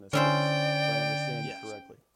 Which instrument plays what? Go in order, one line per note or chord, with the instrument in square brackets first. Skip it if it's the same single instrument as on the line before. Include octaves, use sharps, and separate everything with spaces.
[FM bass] D3 [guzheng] C#4 E4 C5 [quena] D5 [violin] G5